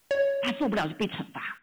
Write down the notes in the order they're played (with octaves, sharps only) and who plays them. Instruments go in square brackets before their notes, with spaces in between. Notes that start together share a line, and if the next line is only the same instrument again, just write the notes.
[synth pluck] C#5